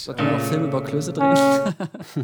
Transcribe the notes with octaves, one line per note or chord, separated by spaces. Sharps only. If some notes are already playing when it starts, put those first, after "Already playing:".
A#2 C#3 A3
C#4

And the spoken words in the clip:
Sollten wir ähm, noch Filme über Klöße drehen?